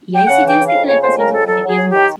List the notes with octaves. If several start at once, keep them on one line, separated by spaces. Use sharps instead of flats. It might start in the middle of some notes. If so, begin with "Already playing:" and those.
G5
C#3 F#5
E3
G5
C#3
F5
F2
C#3 C#5
F2 C5
C#3 A#4
F2 A4
F#3 A4
F#3 G#4
F#3
D#3 G4